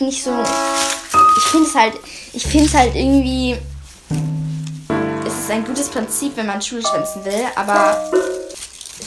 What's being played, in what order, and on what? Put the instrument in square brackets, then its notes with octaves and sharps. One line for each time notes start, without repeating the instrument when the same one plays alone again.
[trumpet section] C#4 E4
[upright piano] D#6
[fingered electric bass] C#2
D#3 B3 C4 D4
[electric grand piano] G2 D3 A3 E4
[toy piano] D#5 G5 D6
D#4 D#5 F5 F#5 D6
E4 F#4 A#4 C5 C#5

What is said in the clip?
nicht so. Ich finde es halt, ich finde es halt irgendwie es ist ein gutes Prinzip, wenn man Schule schwänzen will, aber ich